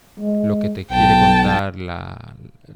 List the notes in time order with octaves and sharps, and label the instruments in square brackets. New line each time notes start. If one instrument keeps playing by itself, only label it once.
[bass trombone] G#3
[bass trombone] B1 [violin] G5 A5